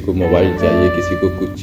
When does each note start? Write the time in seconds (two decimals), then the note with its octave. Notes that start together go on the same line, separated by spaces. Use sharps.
0.21 B3 A4
0.60 A3 D5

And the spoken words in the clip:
को मोबाइल चाहिए, किसी को कुछ